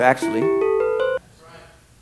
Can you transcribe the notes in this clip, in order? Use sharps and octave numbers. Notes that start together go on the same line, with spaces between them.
E4
G4
A4
B4
C5